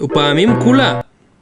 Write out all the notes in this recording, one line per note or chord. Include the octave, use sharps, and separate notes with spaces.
E4 G4 A#4 D5
B2 E4 G4 C5
B4 D5 F5